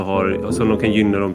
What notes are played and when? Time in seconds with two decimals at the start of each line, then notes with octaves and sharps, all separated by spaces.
0.14 F1 A4 C5
0.32 G#4 B4
0.49 E2 C3 F4 A4
0.67 G#4 B4
0.84 F1 A4 C5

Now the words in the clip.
har, som de kan gynna dem